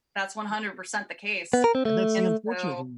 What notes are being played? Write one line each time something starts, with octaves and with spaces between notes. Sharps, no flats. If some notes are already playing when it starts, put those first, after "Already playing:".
B3
A#4
C4
A3